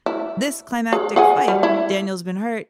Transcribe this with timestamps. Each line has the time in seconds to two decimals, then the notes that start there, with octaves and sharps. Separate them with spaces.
0.06 E4
0.93 G#4
1.16 G#4 F#5 G#5
1.48 G3
1.63 E4